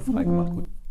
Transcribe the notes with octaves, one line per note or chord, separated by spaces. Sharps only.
C4
A3
C#4
F3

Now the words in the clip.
freigemacht. Gut,